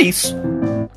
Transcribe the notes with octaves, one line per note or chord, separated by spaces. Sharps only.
F2 C5
C3 E3
A2 D5